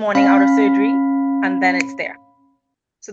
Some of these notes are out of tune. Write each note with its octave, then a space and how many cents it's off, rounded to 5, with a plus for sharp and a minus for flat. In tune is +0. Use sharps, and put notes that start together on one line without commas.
C#4 -20 F5 +10 B5 +0